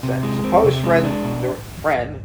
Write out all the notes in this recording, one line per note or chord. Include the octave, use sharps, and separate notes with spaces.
C3
G#3
C4
C3
G#3
D4
B2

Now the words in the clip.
sentence. Suppose, friend, the friend,